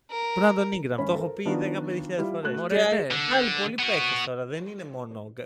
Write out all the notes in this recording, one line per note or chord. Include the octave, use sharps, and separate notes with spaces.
A#4
G#1 C#4 B5
A4 A#4 C5
D#3 B3 D4 D#4 F4 F#4
G3 E4 F4
A3 F#4 F#6
D3
B3 F#4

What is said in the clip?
Brandon Ingram, το έχω πει 15.000 φορές. Μωρέ, και ναι. άλλοι πολλοί παίχτες τώρα, δεν είναι μόνο.